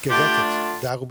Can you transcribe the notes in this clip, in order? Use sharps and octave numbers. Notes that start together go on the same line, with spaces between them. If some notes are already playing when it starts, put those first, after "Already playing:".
D3 A3 D4 F4 G4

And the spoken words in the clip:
gerettet. Darum